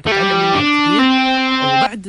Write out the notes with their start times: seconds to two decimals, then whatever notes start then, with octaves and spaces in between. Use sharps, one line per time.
0.07 A3
0.12 G3
0.54 D4
0.99 C4